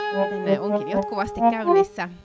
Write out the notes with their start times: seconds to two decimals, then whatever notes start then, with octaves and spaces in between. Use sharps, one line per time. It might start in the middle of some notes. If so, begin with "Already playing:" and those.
Already playing: G#4
0.14 G3
0.46 G3
0.69 G#3
0.92 G3
1.39 A#3
1.66 F4
1.71 G4